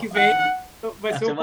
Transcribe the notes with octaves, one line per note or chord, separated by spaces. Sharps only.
F#5